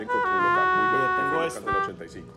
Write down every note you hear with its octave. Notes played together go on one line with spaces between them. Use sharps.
B4
F#4
F4
F#4
G4